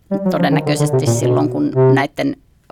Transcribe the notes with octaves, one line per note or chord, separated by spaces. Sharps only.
G3
F#3
F3
D#3
D3
D3
C3
A#2
B2
C3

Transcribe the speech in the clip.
todennäköisesti silloin kun näiden